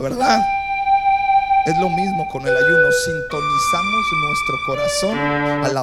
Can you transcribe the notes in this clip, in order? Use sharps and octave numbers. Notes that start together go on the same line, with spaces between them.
G5
B4
D6
D5
D3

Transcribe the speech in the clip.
¿verdad? Es lo mismo con el ayuno. Sintonizamos nuestro corazón a la